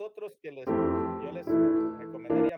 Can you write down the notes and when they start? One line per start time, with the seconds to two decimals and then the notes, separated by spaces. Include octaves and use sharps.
0.67 F2 E3 A3 C4 G4
1.47 E3 A3 E4
2.30 E3 A#3 D4